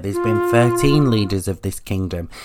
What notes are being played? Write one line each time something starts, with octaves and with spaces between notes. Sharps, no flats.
F4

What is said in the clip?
There's been thirteen leaders of this kingdom,